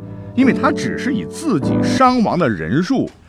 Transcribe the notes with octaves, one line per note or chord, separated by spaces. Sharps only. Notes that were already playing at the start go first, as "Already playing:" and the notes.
Already playing: A1 G2
G2 F#3 A3
A1 A2 G3 B3 D4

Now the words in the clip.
因为他只是以自己伤亡的人数